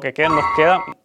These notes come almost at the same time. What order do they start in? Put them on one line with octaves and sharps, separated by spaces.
A#5 E6 C#6 C7 B6